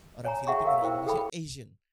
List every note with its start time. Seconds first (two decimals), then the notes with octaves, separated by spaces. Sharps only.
0.25 C#5 G#5 A#5
0.47 G#4 E5 F#5 G5 C6 C#6
0.65 A#4 F5 E6
0.82 E4 A#4 C5 G5
1.06 G#4 A4 G5 B5